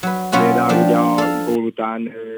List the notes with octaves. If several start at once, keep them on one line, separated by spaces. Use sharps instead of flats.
F#3 B4
B2 F#3 B3 C#4 F4 F#4
F3 G3 D4 G4
A4 F5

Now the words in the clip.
Például ugye a gól után uh,